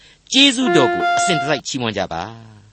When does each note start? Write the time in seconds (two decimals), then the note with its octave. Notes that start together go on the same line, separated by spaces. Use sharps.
0.63 F4
1.02 F5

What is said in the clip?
ကျေးဇူးတော်ကိုအစဉ်တစိုက်ချီးမွမ်းကြပါ